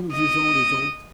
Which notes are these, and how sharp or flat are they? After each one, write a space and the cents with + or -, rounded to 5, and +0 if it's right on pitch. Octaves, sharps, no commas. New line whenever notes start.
D#5 -10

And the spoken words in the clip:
nous jugeons les autres